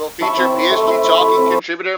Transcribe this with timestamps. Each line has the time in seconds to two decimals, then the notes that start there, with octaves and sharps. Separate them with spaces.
0.21 E4 A5 C#6
0.37 C4
0.54 C4
0.71 A3
0.87 E4
1.04 E4
1.21 A3
1.37 C4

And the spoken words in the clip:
will feature PSG Talking contributor